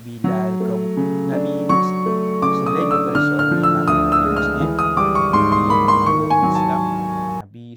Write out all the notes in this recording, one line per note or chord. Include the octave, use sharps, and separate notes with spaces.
F#3
A3
C#3
D4
F#3 C#6
A3
C#3 D6
D#6
D4
E6
D3 F6
F6
F3
E6
D2 D#6
E6
G#3
F6
E3
D#6
G3 D6
C#6
G#2 C6
C6
A#3 B5
C6
D#3 C#6
G#5
F#3
A5